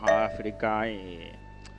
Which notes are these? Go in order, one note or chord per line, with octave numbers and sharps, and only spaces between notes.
D5 E5